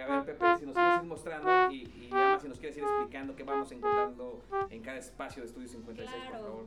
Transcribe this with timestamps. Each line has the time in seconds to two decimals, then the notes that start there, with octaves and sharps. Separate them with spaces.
0.09 C#4
0.42 F4
0.77 F4
1.45 F#4
2.13 G4
2.81 G#4
3.50 G#4
3.84 G#4
4.52 G4